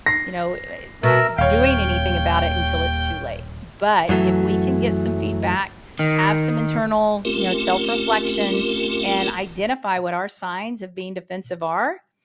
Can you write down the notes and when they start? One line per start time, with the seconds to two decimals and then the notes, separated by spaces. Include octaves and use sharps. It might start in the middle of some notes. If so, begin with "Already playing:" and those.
0.06 A#6 C7
1.03 B2 A#4 E5
1.38 D#1 D#2 C#5 F5 G5
4.09 F#2 E3 F#3 A3
5.99 D#3
7.25 A3 C4 C#4 F4 G4 A#4